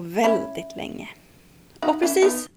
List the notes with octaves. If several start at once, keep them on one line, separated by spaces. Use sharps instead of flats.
C#4 E4
D#4 F#4
C#4 E4
B3 D#4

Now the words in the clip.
väldigt länge. Och precis